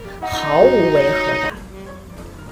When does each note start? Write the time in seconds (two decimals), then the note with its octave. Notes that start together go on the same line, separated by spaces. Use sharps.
0.23 D#4 F#5
0.61 F#4
0.99 C#5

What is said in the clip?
毫无违和感。